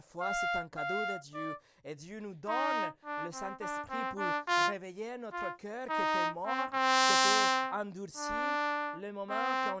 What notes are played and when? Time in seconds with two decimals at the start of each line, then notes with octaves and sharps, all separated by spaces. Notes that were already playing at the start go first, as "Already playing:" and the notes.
0.21 F5
0.78 F5
1.34 D5
2.49 D#4
3.05 D4
3.34 C4
3.61 D4
3.90 C4
4.19 D4
4.48 F4
5.32 F4
5.89 D#4
6.46 C4
6.74 C4
8.17 D4
9.30 C4